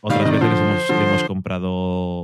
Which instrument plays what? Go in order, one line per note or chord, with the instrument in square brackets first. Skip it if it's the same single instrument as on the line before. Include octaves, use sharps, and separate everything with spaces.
[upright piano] D#3 G3 [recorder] F5
[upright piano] C3 D#3 [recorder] D#5
[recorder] D5
[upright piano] D3 F3 [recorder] C5
[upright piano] D3 F3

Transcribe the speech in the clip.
otras veces les hemos, le hemos comprado